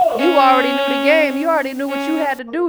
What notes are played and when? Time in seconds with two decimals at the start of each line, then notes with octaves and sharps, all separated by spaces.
0.19 C#4
1.89 C#4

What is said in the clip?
you already knew the game. You already knew what you had to do.